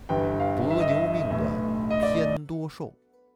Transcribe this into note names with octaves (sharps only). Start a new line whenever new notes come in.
G1 G2 E3 G5
F5
E5
D#5
E5
B1 A2 E3
D#5
D5
D#5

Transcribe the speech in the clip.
伯牛命短偏多寿，